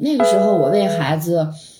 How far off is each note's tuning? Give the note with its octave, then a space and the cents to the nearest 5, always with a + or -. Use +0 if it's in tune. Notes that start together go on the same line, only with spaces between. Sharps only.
G#4 +10 B4 +0 E5 +35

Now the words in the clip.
那个时候我喂孩子。